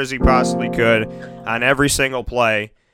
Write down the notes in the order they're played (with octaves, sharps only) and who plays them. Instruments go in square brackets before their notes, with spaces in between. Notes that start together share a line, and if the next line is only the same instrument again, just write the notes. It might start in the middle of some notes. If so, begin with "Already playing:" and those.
[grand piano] C3 F3 A#3